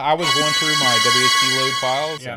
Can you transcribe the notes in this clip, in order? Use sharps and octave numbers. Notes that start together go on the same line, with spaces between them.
C#6 F#6 G#6 B6 C#7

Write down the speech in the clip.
I was going through my WHDLoad files Yeah.